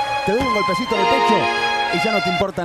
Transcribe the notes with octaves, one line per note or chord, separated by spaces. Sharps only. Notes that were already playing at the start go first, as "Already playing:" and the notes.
Already playing: G#5
C6
A#3 F4 G#4 A#5
G#5
F5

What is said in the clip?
te doy un golpecito en el pecho y ya no te importa